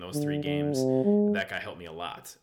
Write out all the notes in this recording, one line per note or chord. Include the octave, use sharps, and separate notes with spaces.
D3
D3
C3
G#3